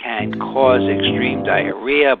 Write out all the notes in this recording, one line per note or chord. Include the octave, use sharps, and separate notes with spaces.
A1
G2 D3
A1
D3